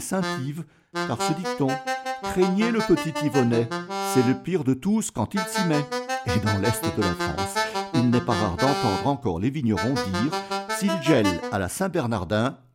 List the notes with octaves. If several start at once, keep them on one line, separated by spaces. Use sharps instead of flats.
F3
F3
G3
B3
C4
C4
C4
G3
G3
F3
A3
D4
D4
C4
E3
F3
G3
A3
A3
B3
B3
C4
B3
A3
A3
E3
F3
F3
G3
A3
G3
E3
F3
F3
A3
G3
A3
B3
F3
G3
G3
A3
E4
E4
D4
B3